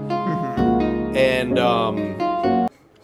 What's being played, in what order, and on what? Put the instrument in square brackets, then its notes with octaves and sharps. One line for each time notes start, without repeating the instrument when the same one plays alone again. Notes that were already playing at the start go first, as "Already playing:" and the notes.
Already playing: [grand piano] C#3 G#3 D#4 G#4
[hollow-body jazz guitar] F4
[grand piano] C#2 C#3 F3 A#3 F4 [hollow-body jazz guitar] F#4
[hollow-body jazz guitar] D#4
[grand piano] F#3 C#4 G#4 D#5
[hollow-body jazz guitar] D#4
F4
[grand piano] F#3 A#3 C#4 [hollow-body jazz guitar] F#4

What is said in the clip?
Mm-hmm. And um,